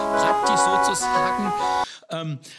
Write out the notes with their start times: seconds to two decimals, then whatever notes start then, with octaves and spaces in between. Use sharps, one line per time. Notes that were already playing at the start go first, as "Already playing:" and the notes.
Already playing: G#3 C#4 E4
0.13 B4
0.28 G#4
0.42 C#4 F#4 B4
0.58 B4
0.72 B4
1.00 B3 F#4 B4
1.15 C#5
1.29 B4
1.44 G#4
1.59 C#4 F#4 B4